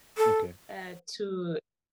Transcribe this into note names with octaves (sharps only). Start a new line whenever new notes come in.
A4